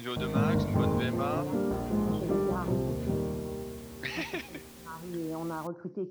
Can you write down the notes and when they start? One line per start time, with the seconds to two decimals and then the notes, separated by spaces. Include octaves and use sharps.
0.16 G#1
0.35 G#2 D#3 A#3
0.54 G1
0.74 F2 D#3 G#3
0.94 A#2
1.13 F3 C4
1.33 D3
1.52 G3 A#3 D4
1.70 A#1
1.90 G#2 F3 G#3
2.10 D#3
2.29 G3 D4 G4 D5
2.49 C2
2.68 C3 F3
2.87 D#2
3.07 D#3 G3